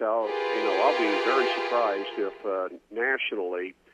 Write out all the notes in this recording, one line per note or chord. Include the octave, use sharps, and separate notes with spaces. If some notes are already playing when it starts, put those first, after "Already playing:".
E4 F4 G4 G#4 A#4 B4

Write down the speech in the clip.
I'll you know I'll be very surprised if uh, nationally